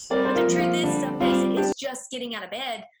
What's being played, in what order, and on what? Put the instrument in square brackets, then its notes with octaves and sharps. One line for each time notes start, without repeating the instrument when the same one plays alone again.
[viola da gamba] G3 C4 [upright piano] A#4 D5
[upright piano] C5
F4 A#4
[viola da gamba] F3 A#3
[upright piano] F4
[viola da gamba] D3 G3 [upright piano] D4
[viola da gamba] G3 C4 [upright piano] F4
[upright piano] D4 G4